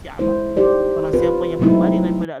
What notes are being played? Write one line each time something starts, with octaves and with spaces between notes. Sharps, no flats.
G#3 E4 C5
D#4 G4 C5 D5
C4 F4 B4
F#3 G#3 A3 C4 D#4 E4